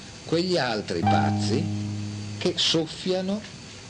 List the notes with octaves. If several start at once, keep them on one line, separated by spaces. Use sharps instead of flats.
G#2 G5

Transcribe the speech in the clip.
quegli altri pazzi che soffiano,